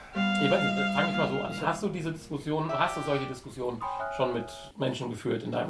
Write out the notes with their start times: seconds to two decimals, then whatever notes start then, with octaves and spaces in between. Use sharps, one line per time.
0.15 G3 B3 C5 F5
0.64 D#5
1.11 A#2 F4
2.69 D4 G4 E5
3.81 C#5 G5 G#5 B5 C6 D#6
3.99 C#5 E5 G#5 D#6 F6 F#6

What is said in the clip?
Ich weiß nicht, fange ich mal so an. Ich hast du diese Diskussion, hast du solche Diskussionen schon mit Menschen geführt in deinem